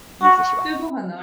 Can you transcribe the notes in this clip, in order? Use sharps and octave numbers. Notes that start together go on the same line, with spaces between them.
F#4